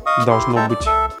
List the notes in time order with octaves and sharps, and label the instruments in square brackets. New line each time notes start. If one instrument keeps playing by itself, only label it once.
[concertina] D#5 F5 C#6 D#6
E4 G4 C6
G#3 A4 E5 G5 A5 A#5
D5
A4 E5